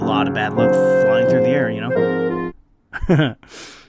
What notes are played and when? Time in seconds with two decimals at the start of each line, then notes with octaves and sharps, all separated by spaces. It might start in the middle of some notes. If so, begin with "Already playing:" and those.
Already playing: D#2 C#3 F#3
0.11 C#4
0.57 D#2 C#3 F#3 C5
1.27 G#2 F3 C4
1.89 C5
1.95 G#2 F3 C4 A#4
2.30 F4